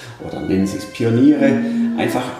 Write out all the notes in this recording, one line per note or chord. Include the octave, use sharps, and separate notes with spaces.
F#5
C5
G6
A#3
E4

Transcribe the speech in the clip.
oder nennen Sie es Pioniere, einfach